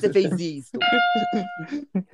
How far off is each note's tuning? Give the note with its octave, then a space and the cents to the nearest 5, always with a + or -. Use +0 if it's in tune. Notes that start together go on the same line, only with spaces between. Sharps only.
F5 +25